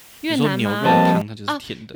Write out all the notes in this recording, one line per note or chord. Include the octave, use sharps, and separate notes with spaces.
F3 G3 A#3 C4 B4 D#5 A5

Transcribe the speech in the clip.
越南牛肉汤它就是甜的。